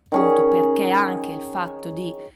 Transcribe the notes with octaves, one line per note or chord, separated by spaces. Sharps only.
D#3 C#4 G#4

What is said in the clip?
Punto, perché anche il fatto di